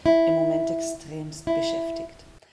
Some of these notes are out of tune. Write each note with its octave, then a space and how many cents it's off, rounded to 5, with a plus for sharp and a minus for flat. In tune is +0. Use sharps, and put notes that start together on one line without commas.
E4 +0
E4 +10